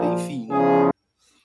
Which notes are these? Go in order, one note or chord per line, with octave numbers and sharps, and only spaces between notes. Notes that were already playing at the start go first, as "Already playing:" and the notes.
Already playing: A#1 A#2 F3
E2 C#3 F3 G#4